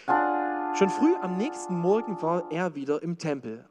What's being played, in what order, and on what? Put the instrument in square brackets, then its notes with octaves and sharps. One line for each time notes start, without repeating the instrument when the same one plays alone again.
[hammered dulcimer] D4 F4 G#4 F#5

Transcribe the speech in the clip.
Schon früh am nächsten Morgen war er wieder im Tempel.